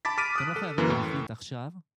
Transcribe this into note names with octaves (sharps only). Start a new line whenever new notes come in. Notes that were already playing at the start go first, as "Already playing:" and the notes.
A5 B5 D6 A6 B6
D6 F6 B6 D7 D#7
D#6 F#6
A4
F#2 E3 A#3
A2